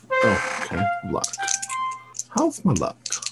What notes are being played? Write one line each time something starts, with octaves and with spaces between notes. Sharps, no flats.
C5
F5
G5
C6